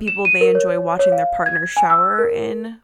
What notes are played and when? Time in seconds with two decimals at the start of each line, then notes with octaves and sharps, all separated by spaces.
0.08 E7
0.25 D#7
0.41 A#4
0.55 C#5
0.99 C#5
1.12 F5
1.46 G#6
1.77 G#5
1.90 E6
2.19 A#4